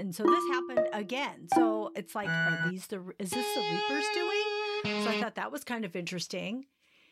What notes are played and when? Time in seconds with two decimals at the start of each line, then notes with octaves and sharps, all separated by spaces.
0.25 F4 D6
0.77 D#5
1.52 E4 G5
2.24 E3 F#6
3.33 G#4
4.85 G#3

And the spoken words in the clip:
And so this happened again. So it's like, are these the, is this the Reapers doing? So I thought that was kind of interesting.